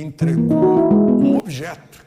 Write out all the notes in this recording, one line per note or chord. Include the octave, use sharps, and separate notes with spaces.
E3
A#3
D#4
F#4
E4
G#3
B3
C#4